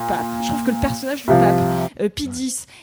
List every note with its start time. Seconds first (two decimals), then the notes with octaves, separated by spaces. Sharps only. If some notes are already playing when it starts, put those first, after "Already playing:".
Already playing: A#2
1.28 C2 C3 F3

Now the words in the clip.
pape. Je trouve que le personnage du pape euh, P10